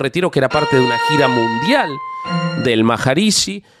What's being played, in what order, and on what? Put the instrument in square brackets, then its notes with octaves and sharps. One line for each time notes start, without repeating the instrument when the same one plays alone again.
[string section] A#4 F6 [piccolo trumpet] A#5
[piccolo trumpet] C6
[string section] E3 F3 F6